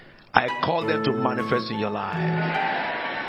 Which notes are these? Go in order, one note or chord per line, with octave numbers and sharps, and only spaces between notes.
G#5 B5
A2 A4
C#6
A5
E3 F#4
G5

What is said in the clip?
I call them to manifest in your life.